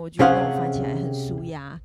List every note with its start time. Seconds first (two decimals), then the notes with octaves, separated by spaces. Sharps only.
0.19 C3 C#4 G#4 C5 F5 F#5